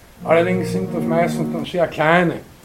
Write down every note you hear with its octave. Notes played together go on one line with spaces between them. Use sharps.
B1 A#2 F3 A#3
D#3 F#3 A#3